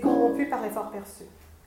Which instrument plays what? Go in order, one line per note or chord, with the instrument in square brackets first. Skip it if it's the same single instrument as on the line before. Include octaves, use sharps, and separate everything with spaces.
[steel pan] C#4 D4 E4 G#4 C5 C#5